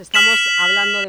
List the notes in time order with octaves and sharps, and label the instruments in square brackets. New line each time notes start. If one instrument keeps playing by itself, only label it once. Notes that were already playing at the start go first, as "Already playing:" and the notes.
[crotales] F6 B6 E7 F#7